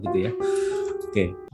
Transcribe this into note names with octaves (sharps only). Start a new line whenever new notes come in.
F4
F#4
G4
G#4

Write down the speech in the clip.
gitu ya. Oke.